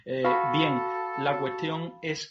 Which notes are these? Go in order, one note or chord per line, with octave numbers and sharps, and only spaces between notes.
F#4 A4 F5 B5